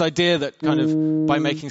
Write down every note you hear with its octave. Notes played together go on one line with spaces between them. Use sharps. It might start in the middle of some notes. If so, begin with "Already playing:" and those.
D#3